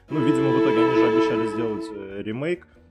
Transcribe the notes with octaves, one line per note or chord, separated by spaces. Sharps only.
E4 A4